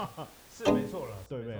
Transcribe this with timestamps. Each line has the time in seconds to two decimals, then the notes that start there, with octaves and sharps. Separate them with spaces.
0.66 G#3 B3 D4 G4